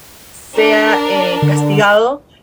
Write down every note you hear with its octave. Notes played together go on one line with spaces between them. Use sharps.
D4 A#4
D3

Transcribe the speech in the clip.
sea eh, castigado,